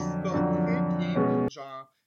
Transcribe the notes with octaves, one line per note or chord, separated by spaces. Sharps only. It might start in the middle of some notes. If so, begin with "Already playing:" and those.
Already playing: F2 D3 F#3
F2 D3 F#3
B2 G#3 C#4